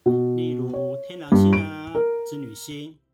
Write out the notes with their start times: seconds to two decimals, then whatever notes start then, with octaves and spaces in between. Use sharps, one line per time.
0.06 B2
0.73 C#5
1.32 G2
1.53 D7
1.95 A#4